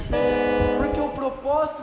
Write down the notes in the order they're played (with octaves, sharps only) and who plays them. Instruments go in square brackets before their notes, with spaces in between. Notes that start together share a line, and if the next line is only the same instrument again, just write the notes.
[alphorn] G#2 [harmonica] B3 [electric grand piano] D5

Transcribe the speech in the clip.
vida. Porque o propósito